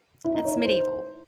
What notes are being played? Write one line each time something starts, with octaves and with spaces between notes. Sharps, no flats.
E4
D#4
C#5
E4
C5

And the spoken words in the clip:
It's medieval